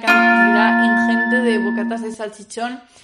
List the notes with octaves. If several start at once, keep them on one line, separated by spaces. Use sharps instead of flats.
A#3 F4 F6 A6